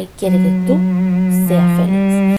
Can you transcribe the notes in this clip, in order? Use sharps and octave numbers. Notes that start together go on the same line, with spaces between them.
F#3
F#3
F3
G3